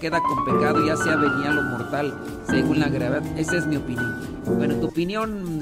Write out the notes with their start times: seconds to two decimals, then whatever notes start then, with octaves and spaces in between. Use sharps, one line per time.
0.12 B5
0.25 C6
0.38 C#6
0.49 A#2 F#3 A3 D6
0.75 E6
1.00 F#6
1.08 F6
1.17 E6
1.26 F6
1.50 F#6
2.48 E2 C3 D#3 G6
3.48 F#6
3.97 F#6
4.47 A#2 F#3 A#3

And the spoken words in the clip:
queda con pecado, ya sea venial o mortal, según la gravedad. Esa es mi opinión. Bueno, tu opinión